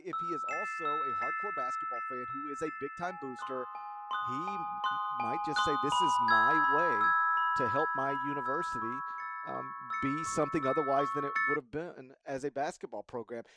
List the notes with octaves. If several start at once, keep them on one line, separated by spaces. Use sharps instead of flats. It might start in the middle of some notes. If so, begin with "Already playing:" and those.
E6
A6 C7 E7
E6
A6 C7 E7
E6
A6 C7 E7
E6
A6 C7 E7
G#5
C6 D#6 F#6
G#5
C6 D#6 F#6
G#5
C6 D#6 F#6
G#5
C6 D#6 F#6
B5
E6 G#6
B5
E6 G#6
B5
E6 G#6
B5
E6 G#6
C#6
E6 A6 C#7
C#6
E6 A6 C#7
C#6
E6 A6 C#7
C#6
E6 A6 C#7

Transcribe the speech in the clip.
if he is also a hardcore basketball fan who is a big time booster he might just say this is my way to help my university um, be something otherwise than it would have been as a basketball program.